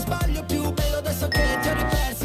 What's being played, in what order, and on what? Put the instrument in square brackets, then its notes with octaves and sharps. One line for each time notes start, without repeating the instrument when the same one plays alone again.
[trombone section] B2 D#3 [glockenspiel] A#6